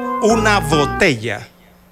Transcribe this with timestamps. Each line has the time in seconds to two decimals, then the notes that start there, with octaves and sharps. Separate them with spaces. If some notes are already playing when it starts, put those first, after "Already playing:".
Already playing: B3 C5
0.29 A#1 G#4
0.72 B1 G4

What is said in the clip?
una botella